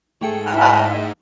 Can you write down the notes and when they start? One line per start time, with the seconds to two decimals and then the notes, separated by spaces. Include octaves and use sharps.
0.21 G#2 A3 G#4 A4 G5 C#7
0.53 E4 D#5 E5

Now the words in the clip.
uh,